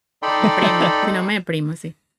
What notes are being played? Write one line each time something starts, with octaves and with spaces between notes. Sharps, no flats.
D#4 A4 D5 G5 B5 C6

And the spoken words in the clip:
Me deprimo. si no me deprimo, sí.